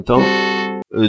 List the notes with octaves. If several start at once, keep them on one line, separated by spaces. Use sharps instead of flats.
G3 C4 F#4 A4 C5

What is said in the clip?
temps euh,